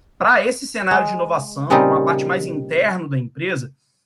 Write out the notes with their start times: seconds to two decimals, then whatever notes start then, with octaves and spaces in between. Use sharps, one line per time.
0.91 G#3
1.70 A#2 C#3 G3 C4 D#4 F4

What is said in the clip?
Para esse cenário de inovação, para uma parte mais interna da empresa,